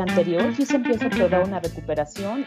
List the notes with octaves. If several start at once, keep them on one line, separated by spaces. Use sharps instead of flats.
G3
A#3
D4
D4
C4
G3
A#3
F3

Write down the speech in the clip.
anterior sí se empieza a observar una recuperación,